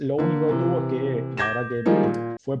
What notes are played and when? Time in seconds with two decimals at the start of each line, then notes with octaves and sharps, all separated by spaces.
0.19 D3 A#3
0.49 C3 E3
1.37 D6 G6 G#6 A#6 E7
1.86 D#3 F3 G3 G#3 A#3 D#4
2.04 A#2